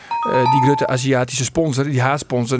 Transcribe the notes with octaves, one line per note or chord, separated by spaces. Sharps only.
A#5
D#6
A#5
A5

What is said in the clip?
eh, die grote Aziatische sponsor, die haatsponsor.